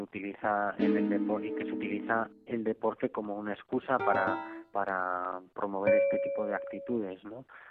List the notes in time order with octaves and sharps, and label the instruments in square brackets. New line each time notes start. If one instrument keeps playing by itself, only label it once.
[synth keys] G#3 B3 D4 D#4 A4
[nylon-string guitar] G4 A#4 [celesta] G5 A#5 F6
[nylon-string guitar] C#5 E5
E4
[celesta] C#5 D7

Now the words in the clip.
utiliza en el deporte y que se utiliza el deporte como una excusa para para promover este tipo de actitudes, ¿no?